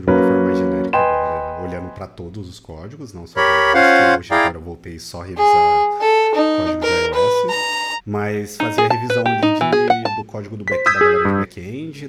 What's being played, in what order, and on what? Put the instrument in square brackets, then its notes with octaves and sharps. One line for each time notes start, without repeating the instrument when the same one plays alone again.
[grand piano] F#3 A#3 C#4 A#4 B4
B4 D#5 G5 G#5 C6 E7
[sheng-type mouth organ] G4 A#4 C#5 B5
C#4 F4 C5 F5 F#5
E4 G#4 D5 F5 G5 A#5
[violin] G#4
A4
D#4
A#4
B4
A#5
[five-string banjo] D#4
G#4
A5
B4
G4
D#4
E3
G#4
F#5
A5
[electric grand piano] C5 B6
D#6 E6 G6 G#6 B6
G#4
G2